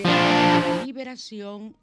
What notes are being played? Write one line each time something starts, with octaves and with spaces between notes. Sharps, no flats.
F3 D4